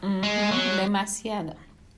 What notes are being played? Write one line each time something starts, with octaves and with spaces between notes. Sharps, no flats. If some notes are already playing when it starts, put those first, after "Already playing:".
G#3
F#3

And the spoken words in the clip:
Ujú, Demasiado.